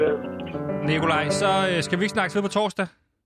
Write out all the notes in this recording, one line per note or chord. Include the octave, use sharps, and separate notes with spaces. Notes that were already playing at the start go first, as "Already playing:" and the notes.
Already playing: F#2 F#3 C5
B3
F#2
E2
D3
G3
E2
G2
D3
G3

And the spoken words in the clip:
Men- Nikolaj, så øh, skal vi ikke snakke ved på torsdag?